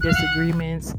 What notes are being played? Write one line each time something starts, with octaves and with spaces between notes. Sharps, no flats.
F#6
F5
F#5